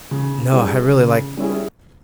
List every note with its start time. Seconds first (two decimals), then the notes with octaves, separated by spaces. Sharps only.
0.11 C#3
0.52 G3 C#4 E4 G#4
0.95 C#3
1.37 G3 C#4 E4 G#4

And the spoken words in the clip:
No, I really like